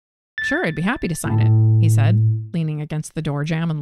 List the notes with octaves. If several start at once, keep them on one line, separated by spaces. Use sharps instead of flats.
A6
A2